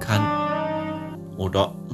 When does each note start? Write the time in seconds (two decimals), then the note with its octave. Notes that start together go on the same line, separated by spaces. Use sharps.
0.12 D4
0.51 D#4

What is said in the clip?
kann? Oder